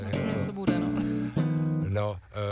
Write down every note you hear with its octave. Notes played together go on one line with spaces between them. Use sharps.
F#1 C3
B1 A3 D4
D#3 F3 G#3 B3